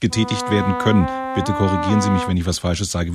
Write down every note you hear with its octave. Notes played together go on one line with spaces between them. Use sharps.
B3
C4
D4
B3